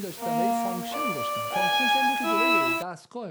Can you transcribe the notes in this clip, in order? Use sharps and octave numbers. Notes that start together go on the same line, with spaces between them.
A#3
D5
G#5
E4 E6